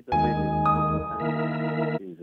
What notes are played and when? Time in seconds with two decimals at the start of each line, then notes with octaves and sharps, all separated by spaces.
0.12 D#2 D#3 G#3 G#5
0.66 D#6
1.20 D#3 A#3 E4 A#4 E5